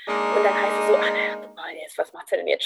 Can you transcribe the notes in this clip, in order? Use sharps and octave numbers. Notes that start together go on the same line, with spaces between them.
G#3 A#3 D4 D#4 G#4 D#5